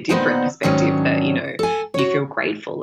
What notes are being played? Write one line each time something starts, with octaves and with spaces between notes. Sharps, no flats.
A#2 D#3 B3 D#4 C5 F#5
G#2 D#3 F#3 C#4 D4
A4 G#5
F#4 C#5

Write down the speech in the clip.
different perspective that, you know, you feel grateful